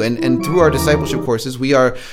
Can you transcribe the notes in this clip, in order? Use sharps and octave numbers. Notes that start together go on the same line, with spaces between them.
E4
F3 F#3 E4 C#6 D7
D#2 C#3 E3 F3 A#5 D6
G3 D#4 G#4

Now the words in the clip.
And, and through our discipleship courses, we are